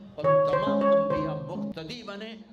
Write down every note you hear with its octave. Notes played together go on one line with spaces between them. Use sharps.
D#3 C#5
C5
G#3 C#4
C#5
D#3 C5
G#3 C#4